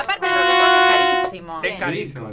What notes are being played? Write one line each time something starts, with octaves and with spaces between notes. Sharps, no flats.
F4 F#4